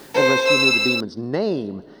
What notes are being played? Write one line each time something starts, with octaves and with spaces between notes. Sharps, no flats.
C5
E6